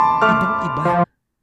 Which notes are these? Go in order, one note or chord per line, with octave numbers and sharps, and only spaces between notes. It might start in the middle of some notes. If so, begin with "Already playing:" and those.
Already playing: A5 B5 C6 D6
A3 D6 F6
F3